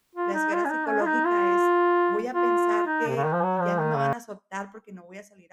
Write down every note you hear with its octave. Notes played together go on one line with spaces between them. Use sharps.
F4
D#4
F4
C#4
D#4
C#4
F4
D#4
F4
F4
D#4
C3
C#3
D#3
F3
F#3
F3
D#3
C#3